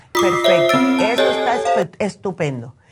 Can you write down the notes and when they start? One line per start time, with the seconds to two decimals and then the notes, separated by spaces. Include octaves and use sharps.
0.15 F4 D6 D#6 B6 C7
0.44 C5 C#5 E5
0.69 C4 E6 A6 D7
0.99 A5
1.18 G4 A4 C#5 D#5 G#5
1.65 C5 F5